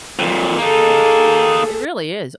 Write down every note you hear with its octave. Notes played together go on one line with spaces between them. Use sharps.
F2 A#2
A#3 D#4 G#4 A4